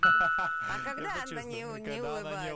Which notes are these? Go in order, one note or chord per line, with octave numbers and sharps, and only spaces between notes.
E6 F#6